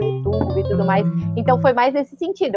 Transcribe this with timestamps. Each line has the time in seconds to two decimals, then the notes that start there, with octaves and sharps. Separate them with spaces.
0.01 C3 G4
0.25 F2
0.33 C#5
0.49 C3 D5
0.65 C5
0.73 F3
0.82 C#5
0.98 E3
1.22 G#2
1.46 E3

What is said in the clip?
o YouTube e tudo mais. Então, foi mais nesse sentido.